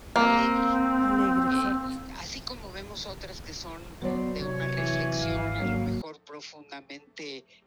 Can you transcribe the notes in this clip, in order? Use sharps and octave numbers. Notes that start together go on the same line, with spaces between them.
A#3 C4
F#3 B3 C5 D5
C3 C#5
E3
G#1 F5
F#3 A#3